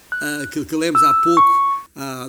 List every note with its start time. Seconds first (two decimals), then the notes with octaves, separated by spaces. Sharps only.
0.12 F#6
0.95 E6
1.37 C#6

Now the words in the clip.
uh, que, que lemos há pouco uh,